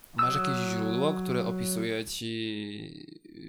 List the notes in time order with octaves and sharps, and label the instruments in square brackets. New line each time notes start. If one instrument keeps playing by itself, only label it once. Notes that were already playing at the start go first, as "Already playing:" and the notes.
[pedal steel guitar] F#3 D#6 E6